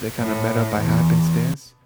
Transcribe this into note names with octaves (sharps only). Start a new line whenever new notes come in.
A2
E2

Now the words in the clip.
They kind of met up by happenstance.